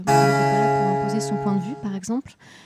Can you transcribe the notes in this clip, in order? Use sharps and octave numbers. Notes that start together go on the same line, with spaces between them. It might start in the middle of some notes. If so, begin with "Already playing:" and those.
C#3 C#4 E4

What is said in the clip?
il n'était pas là pour imposer son point de vue, par exemple.